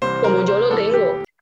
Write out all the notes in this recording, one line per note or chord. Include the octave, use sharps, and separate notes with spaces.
C2 C3 E3 G3 C5
A#4
C5
E2 E3 G3 A4
G4